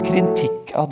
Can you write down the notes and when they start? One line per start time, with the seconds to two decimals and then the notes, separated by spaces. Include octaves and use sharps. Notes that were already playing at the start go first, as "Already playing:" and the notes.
Already playing: A2 F#3 A3
0.16 A4